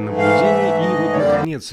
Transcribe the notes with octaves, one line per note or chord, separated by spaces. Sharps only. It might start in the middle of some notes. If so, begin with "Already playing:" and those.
Already playing: G#2 E3 A3
F5
E5
D#5
C#5
F2 D3 G3 A#3 D5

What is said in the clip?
наблюдений. И вот, наконец,